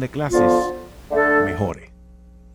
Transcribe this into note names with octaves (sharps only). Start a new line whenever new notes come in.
D3 F3 B3 F4
D3 A3 D4 A4